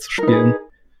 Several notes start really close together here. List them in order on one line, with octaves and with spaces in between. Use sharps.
A#4 D#4 B4 G#4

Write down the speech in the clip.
zu spielen.